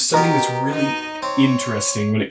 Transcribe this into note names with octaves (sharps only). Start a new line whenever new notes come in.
B2 B3 G4 A#4 A#5
D#4 D#5
C4 C#5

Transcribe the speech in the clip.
something that's really interesting when it